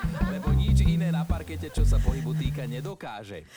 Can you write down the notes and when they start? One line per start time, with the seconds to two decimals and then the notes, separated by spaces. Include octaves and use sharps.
0.03 E3
0.21 F#3
0.47 C2
0.68 C2
0.85 E3
1.30 F2
1.77 F#1
2.07 D#3
2.45 D3